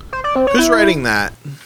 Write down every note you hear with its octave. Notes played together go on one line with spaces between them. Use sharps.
C5
D5
C4
C#5
E4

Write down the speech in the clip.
Who's writing that?